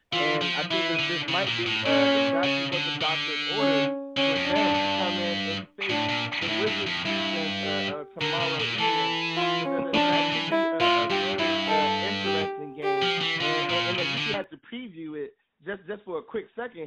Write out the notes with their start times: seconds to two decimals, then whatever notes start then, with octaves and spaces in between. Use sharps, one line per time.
0.13 E3 F4
0.41 F3
0.71 E3 E4
0.99 D3
1.28 C#3
1.47 A#2
1.66 A2
1.86 A#2 C#4
2.44 C#3
2.73 D3
3.01 D3
3.59 C#4
4.17 D3 C#4
4.36 F2
4.46 D4
4.56 G2
4.75 G2
5.89 A2 D4
6.09 A#2
6.42 G2
6.48 A2 E4
6.67 G2
6.87 F2
7.05 G2 E4
7.63 G4
8.21 D3 A#4
8.40 C#3
8.60 A#2
8.79 E3 A4
9.37 F4
9.65 C#4
9.94 F3 D4
10.13 E3
10.32 E3
10.52 E4
10.80 A2 F4
11.10 G2 G4
11.39 G2 E4
11.67 A4
12.25 G4
12.83 G4
13.02 F3
13.21 E3
13.40 D3 F4
13.70 A#2
13.98 C#3
14.17 D3